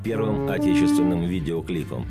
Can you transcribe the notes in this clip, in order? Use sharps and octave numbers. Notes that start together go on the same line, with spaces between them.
C#3
D4